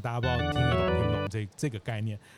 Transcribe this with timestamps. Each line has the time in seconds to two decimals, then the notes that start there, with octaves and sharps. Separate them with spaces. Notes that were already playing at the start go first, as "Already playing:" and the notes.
0.23 E2 F#5 A5
0.39 D3 D5 F#5
0.55 E2 D5 F#5
0.71 F#3 C#5 E5
0.87 E2 B4 D5
1.04 D3